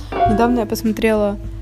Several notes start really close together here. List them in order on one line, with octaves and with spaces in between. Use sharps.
G4 F#4 F5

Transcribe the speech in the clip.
Недавно я посмотрела